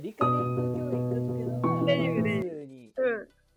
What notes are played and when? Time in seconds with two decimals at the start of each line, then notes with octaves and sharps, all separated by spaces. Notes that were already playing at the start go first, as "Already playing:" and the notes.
0.21 B2 D#6
0.39 B2
0.57 B2
0.74 B2
0.92 B2
1.11 B2
1.28 B2
1.46 B2
1.64 E3 C#6
1.81 E3
1.99 E3
2.17 A2